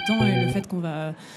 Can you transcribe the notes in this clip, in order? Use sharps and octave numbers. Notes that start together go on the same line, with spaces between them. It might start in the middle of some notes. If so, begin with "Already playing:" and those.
Already playing: G5
B2